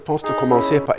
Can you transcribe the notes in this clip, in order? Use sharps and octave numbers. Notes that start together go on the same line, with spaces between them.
D#4 G#4
C#4 E4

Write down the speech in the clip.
pense, de commencer par